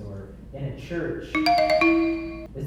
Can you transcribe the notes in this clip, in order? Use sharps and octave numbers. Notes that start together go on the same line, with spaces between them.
D#4
F5
D#5
D#5
E4